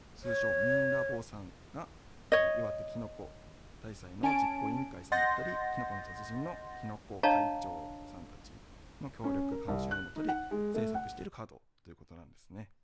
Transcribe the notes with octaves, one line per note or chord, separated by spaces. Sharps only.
C#5
C#5 D#5
C#4 G#5 A5 D7
D#5 F#5 C6 G6 A6 A#6
D4 C#5 D#5 F5 A5 A#5
C#4
A#4
C2
F#6
D#4
F#5
G#3
A3
F#5